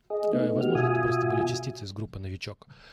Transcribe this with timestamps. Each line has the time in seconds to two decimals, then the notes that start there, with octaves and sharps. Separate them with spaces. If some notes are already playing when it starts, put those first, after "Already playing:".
0.10 G#4 D#5
0.33 A3 B3 D#4
0.61 F#4 G4 F6
0.75 B2 F4 F#4 E5 G#5 D#6